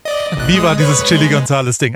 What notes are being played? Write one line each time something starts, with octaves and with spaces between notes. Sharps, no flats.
D5 D#5
A1 F#6
G#3 D#6
B4 C#5
G#3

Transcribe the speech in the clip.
wie war dieses Chili Gonzales Ding?